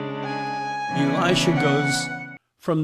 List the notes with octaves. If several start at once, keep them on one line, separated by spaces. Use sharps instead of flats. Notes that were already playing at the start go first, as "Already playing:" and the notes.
Already playing: C#3 G#3 D4
G#5
C#3 E3 B3 D4
F#5